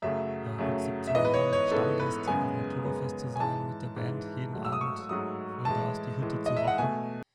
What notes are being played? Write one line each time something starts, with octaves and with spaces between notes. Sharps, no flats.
F#2 C#3 F#3 A3 E5
F#2 C#3 F#3 A3
E5
G#2 E3 B3 D#5
B4
C#5
C#5
G#2 E3 B3 A4
B4
F#2 C#3 G#3 B3 G#5
F#2 C#3 G#3 B3
G#5
G#2 E3 G#3 A5
G#2 E3 G#3
G#2 F#3 A3
E6
D#6
C#6
G#2 F#3 A3 D#6
A2 E3 G#3 A5
A2 E3 G#3
D#5
E5
F#5
B2 A3 G#5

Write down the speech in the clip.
ja, jetzt 17 Jahren Stammgast auf dem Oktoberfest zu sein, mit der Band jeden Abend Vollgas die Hütte zu rocken.